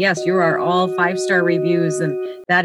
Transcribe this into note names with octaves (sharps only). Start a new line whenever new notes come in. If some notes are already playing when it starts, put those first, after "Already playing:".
F#4 D#5